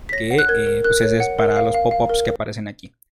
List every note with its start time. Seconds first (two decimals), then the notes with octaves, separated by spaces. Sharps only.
0.09 B6
0.12 C#5 A#6
0.31 F#5
0.39 F#6
0.49 A#4 G#6
0.66 A#4
0.84 A#4 F#6
1.02 C#5
1.20 F#5
1.39 A#4
1.56 F5
1.75 F5
1.91 F5
2.09 A#4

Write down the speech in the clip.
que pues ese es para los pop-ups que aparecen aquí.